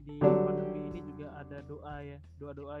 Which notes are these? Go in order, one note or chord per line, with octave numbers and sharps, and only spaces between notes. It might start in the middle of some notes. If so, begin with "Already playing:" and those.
D3 F#3 G3 D4